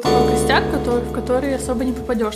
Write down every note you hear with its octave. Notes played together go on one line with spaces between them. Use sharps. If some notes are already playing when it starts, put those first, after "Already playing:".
C#2 D3 B3 F#4 D5